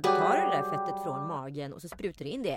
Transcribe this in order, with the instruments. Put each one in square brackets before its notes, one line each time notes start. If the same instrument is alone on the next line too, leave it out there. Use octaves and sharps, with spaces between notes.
[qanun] F#3 G#4 B4 [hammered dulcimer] G3 G4